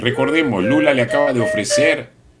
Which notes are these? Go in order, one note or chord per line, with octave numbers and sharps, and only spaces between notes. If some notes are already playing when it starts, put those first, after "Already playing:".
G#4
A#4
C5
D#5
D#5
D5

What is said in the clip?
Recordemos, Lula le acaba de ofrecer